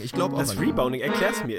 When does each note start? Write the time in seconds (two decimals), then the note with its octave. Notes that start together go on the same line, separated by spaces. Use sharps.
0.14 C#3 B3
0.57 C3 A3 A#3
1.08 G#3 A3 B3 A#4